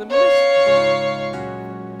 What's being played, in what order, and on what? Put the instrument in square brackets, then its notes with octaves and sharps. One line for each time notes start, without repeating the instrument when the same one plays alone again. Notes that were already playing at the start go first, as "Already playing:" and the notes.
[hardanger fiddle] C#5 F5